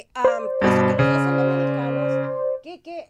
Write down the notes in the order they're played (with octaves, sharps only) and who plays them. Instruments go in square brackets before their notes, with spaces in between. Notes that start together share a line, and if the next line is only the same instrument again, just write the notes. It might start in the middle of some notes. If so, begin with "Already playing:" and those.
[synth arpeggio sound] C5 D5
[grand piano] G2 B2
C#3